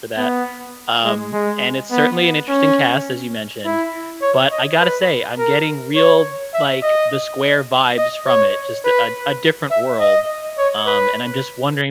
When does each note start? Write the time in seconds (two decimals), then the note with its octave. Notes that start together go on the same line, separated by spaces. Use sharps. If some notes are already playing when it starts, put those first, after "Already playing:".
0.17 B3
1.05 G#3
1.33 G#3
1.92 B3
2.49 C#4
3.65 E4
4.22 C#5
4.51 D#5
4.80 B4
5.38 A#4
5.95 C#5
6.54 E5
6.83 D#5
7.98 D#5
8.27 C#5
8.85 B4
9.70 E5
10.01 D#5
10.58 C#5
10.87 B4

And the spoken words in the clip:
for that. Um, and it's certainly an interesting cast, as you mentioned. But I gotta say, I'm getting real like the square vibes from it, just a, a different world. Um, and I'm just wondering